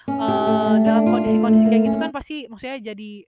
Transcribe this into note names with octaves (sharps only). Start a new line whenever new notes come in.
C#4
G4
A3
A3
D4
F4
A3
A3
A#3
C#4